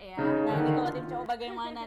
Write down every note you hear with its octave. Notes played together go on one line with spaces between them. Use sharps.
C#3 D#4
D3 D#3
F4